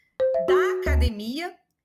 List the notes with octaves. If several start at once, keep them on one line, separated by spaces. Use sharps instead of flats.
C5
E5
F#4
D2